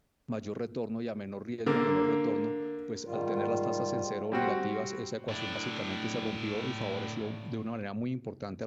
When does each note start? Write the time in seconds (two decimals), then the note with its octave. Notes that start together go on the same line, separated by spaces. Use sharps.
1.66 D3 A#3
3.04 G#2 D#3 G3 F4
4.32 G3 C4 F#4
5.28 A2 D4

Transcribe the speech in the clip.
mayor retorno y a menor riesgo, menor retorno, pues al tener las tasas en cero o negativas, esa ecuación básicamente se rompió y favoreció de una manera muy importante a